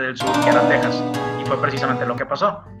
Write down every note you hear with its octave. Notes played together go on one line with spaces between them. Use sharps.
B2 F4
D#4
D4
D#4
B3
B3
B2 G#4
B2
B3